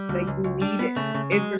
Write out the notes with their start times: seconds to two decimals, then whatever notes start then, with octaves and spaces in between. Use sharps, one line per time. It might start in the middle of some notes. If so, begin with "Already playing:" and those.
Already playing: G3
0.09 D2
0.27 C#2
0.44 C#2
0.62 G3 D4
0.79 B3
0.96 C#3 A3
1.15 C#3
1.32 F#3 G#3